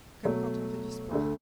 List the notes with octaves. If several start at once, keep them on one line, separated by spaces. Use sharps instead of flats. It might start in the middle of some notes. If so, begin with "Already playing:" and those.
B2 F#3 A3
D2 D3 A3